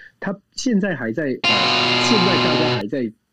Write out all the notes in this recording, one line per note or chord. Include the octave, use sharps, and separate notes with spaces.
B2 F4